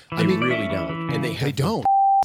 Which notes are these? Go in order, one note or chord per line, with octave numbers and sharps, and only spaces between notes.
E3
A3
D5
C#4 E5
E3
E3
C#3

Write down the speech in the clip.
I mean, really don't and they have they don't.